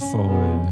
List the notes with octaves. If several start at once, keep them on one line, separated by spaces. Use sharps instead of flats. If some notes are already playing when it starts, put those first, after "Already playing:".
Already playing: C#4
B2 G#3 B3